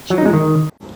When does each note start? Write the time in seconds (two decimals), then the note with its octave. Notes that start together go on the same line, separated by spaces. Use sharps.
0.10 F#3
0.18 D#4
0.26 G#3
0.33 D#3